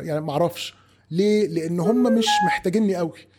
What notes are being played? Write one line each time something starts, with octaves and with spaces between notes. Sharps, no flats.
G#4
G#4
C5
A4
G#5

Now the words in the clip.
يعني ما أعرفش. ليه؟ لأن هم مش محتاجيني قوي.